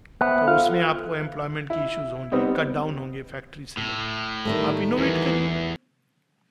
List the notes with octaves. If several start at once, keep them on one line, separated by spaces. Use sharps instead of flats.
B3 C5 E5 F#6
F4 A4 F5
E4
G3 B3 C4 D#4
A2
D#3 G3 A3
E2 E3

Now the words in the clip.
तो उसमें आपको एम्प्लॉयमेंट की इश्यूज़ होंगी कट डाउन होंगे फैक्ट्री से लोग। आप इनोवेट करिए।